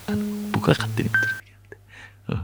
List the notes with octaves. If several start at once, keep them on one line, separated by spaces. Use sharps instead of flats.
G#3
A2
G6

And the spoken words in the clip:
あの、僕が勝手に思ってるだけなんで。